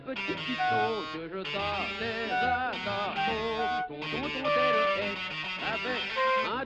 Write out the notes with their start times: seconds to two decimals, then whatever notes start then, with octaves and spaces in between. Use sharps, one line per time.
0.17 G3
0.37 D#3
0.59 F#5
1.45 D3
1.59 D#3
1.74 G3
2.31 F#5
2.73 F#3
3.16 D#3 G5
3.59 F#5
4.02 D#3
4.23 D3
4.45 D#3 D5
4.59 D#3
4.73 F#3
4.87 G3
5.02 F#3
5.16 F#3
5.31 D#3
5.45 F#3
5.59 D#3
5.73 G3
5.87 D#3
5.94 F#3
6.02 G3
6.09 A3
6.16 A#3 C5
6.27 A#3
6.37 A3